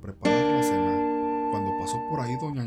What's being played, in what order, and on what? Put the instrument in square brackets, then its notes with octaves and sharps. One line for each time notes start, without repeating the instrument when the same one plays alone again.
[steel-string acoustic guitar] A#3 D4 [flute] A5